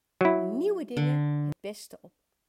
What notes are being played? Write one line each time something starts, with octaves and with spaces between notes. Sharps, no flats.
F#3 E4
D3